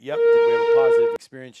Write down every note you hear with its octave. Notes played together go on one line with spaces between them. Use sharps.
A#4